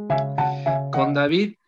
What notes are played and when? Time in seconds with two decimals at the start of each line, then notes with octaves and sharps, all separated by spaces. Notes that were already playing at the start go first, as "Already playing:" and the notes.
Already playing: G#3
0.09 C#3 E5 G#5
0.38 C#3 F#5 A5
0.66 C#3 E5 G#5
0.94 C#3 D#5 F#5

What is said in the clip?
con David.